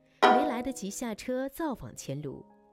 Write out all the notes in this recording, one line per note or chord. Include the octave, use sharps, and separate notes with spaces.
D#3 B3 F4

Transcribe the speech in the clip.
没来得及下车造访钱庐。